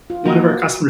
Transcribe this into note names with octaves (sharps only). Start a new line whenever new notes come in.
F4
F3 A#3 D#4 F#4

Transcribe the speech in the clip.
one of our customer